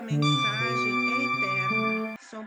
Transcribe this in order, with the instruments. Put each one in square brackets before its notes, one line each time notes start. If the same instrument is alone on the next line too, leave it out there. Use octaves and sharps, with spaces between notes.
[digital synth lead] D3
[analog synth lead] D6
[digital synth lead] C3
B2
C3
A3